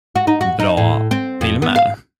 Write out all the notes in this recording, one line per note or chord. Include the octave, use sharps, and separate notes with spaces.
F#4
D#4
F#4
D#4
A2
C4
F2
B3
F5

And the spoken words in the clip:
bra filmer,